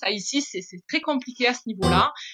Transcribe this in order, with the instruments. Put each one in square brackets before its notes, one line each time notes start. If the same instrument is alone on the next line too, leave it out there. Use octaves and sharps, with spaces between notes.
[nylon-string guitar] E2 A#4 [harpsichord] G4 C5 F#5